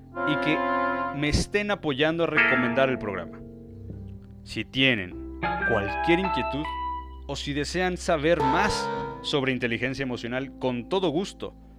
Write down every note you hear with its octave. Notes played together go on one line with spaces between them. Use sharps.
C4 C#4 E4 F4
A#3 E4 G#4 A4
F3 G#4 D5 G#5 F6
G3 G4 G6
E4 G#5
E5 A5 E6
B5
C#2 B3 A4 A#4